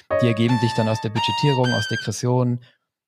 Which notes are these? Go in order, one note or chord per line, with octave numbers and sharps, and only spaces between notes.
C#5 D#5
A5
A#5
G6